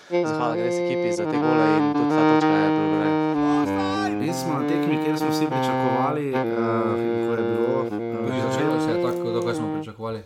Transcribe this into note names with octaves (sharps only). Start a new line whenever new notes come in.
F3
D#3
F3
F3
D#3
D3
D#3
D3
D3
D#3
D#3
D#3
D3
G2
G#2
C3
D3
D#3
D#3
C3
C3
A#2
A#2
G#2
A#2
C3
D#3
F3
D#3